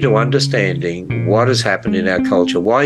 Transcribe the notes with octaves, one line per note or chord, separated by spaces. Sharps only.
C#3
A#2
G#3
C4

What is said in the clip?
to understanding what has happened in our culture, why